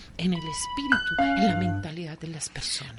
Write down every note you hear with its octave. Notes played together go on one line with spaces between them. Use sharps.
B5
F#6
C#4 F5
G2